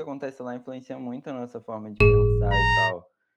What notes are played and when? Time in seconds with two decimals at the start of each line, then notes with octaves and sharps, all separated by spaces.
2.00 G1 A2 F3 G#4
2.52 A#5